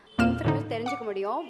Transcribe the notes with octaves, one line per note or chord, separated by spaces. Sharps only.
E2 A#2 A#3 C4 F6 E7
A2 D3 D#4
F#5 D6 C#7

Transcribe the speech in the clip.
இன்ஃபர்மேஷன் தெரிஞ்சுக்க முடியும்.